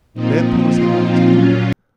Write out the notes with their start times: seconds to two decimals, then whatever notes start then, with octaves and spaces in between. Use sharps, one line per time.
0.14 A#2 F3 C4 D#4
0.70 F4
1.26 A#2 F#3 C#4